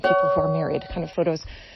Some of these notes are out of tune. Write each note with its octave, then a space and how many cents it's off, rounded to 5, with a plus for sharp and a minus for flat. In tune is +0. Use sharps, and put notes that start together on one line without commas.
C#5 +30 F#5 +40